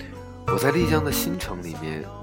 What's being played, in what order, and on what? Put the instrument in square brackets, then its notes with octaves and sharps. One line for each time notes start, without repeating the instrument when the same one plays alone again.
[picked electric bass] B2 [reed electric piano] A#4 D6 E6
[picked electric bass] F#2 A#3 B3
A#3 C#4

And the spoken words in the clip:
我在丽江的新城里面